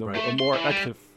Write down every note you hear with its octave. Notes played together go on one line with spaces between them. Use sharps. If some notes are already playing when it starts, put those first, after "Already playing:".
A3
C6
E3
G3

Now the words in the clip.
a, Right. a more active